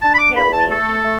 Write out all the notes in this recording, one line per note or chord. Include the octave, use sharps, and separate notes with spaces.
D4 A5
B5
D6
E2 B5
A5
A3 A4
A3